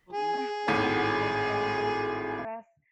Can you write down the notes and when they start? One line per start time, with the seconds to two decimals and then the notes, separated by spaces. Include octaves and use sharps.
0.13 G#4
0.68 G#1 A2 D#7